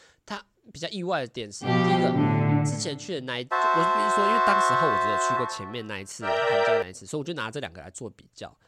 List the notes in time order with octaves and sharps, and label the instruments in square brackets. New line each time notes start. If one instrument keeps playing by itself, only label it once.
[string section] B2 F3 G4
A2 D3
[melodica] F#4 C5 E5 A5
[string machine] A#4 D5 E5 G5 A#5 G6